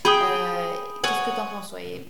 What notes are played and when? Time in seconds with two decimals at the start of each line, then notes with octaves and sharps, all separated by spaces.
0.05 G#4 G5 B5 D#6
1.04 C#5 F#5 G#5